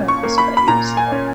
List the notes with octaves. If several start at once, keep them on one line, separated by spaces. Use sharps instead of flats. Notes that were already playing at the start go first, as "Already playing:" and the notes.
Already playing: A#2 C#4
C#6
A#3
B5
B5
A#2 A#5
G#5
C#4